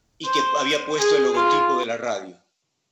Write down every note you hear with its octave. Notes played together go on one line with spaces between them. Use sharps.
C5
G#4
F4